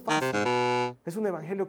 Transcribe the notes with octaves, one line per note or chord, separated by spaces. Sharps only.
D#3
C3
G#2
B2